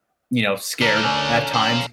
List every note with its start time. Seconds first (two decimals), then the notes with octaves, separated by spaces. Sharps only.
0.81 D3 A3 A4 A#4 D5
1.04 C#4
1.54 C5 F5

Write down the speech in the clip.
you know scared at times.